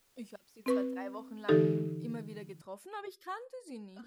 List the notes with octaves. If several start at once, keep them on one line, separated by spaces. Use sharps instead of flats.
C4 B4 C#6
D3 E3 D#4 G4 A4